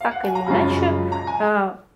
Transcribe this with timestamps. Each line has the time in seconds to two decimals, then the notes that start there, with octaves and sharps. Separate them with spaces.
0.01 F5
0.11 F#5
0.24 G#5
0.35 A#5
0.47 F#2 C#3 G#3 C#4 F4 B5
1.12 A#5
1.27 G#5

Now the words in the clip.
так или иначе э,